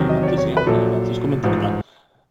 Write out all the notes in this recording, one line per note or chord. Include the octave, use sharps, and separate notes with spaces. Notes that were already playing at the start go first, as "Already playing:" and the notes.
Already playing: E2 C3 D#3 F#3
D#5
C#5
D5
C#5
B4
A#1 A#2 F#3 A4
A1 G#2 F3